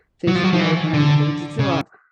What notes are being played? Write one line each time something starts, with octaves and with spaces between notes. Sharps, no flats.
F#3
F3
F#3
F3
E3
D3
C#3